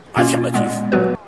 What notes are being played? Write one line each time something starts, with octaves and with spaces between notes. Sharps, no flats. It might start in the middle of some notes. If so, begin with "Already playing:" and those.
B2 A#3 C#4 F4
A#2 G#3 B3
A#2 F#3 B3 F#4 B4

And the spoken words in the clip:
Affirmatif.